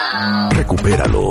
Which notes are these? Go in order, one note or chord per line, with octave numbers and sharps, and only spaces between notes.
G#2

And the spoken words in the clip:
Recupéralo.